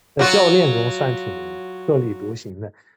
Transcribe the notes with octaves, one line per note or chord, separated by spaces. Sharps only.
F#3 F4 F#4